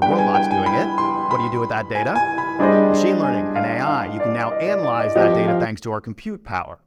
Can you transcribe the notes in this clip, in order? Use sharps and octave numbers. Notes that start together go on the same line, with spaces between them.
G3 D4 G#4 B4 G5
G#5
G5
G#5
B5
C6
B5
G#5
G#5
B5
G3 D4 G#4 C5 D#5
G#5
F5
F5
D5
D#5
D5
D5
D#5
F3 C4 G4 D#5
F5